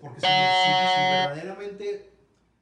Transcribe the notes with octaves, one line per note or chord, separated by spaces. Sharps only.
C#5 F#5